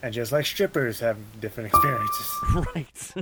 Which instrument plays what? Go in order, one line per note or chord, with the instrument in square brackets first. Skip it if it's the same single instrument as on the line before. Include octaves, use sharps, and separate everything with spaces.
[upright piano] D6